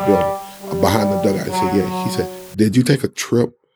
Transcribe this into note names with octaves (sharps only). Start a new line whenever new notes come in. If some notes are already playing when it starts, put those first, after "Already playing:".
Already playing: G3
G3
F#3
F#3